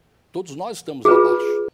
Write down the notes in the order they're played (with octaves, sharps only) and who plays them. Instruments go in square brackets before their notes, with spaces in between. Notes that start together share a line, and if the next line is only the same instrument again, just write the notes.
[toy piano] G#4
B4
F4